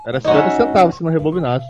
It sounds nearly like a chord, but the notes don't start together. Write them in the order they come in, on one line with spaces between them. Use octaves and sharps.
D#4 F#4 C#4 E5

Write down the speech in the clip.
Era 50 centavos se não rebobinasse.